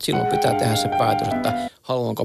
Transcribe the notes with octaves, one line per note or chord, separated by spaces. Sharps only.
G#3 F#5
G5
G2
F5
D#3 F5
G5
G2
F5
B3 E5
F5